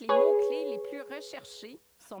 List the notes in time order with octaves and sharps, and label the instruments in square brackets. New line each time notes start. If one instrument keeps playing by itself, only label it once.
[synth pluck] G#4 B4 C#5